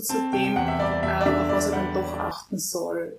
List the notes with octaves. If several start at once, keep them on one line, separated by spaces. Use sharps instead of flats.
C4 A5
C3 G5
G5
E2 F#5
E5
G3 D5
D5
E2 E5
D5
D3 E5
E2 D5
G3 F#5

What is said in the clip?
zu dem, äh, auf was er dann doch achten soll?